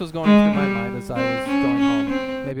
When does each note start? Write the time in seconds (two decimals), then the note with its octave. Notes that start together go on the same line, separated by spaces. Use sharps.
0.24 G#3
0.55 G3
1.16 C4
1.48 C#4
1.79 C#4
2.10 C4